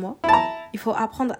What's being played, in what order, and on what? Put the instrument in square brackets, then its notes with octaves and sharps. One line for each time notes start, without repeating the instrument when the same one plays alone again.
[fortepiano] E4
A5
A#5